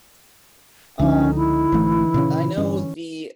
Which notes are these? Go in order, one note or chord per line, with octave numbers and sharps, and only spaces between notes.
C#2 D3 F3 C#4 D#4
E4
G#1 E3 A3
A#2 C#3 C#4
G2 C#4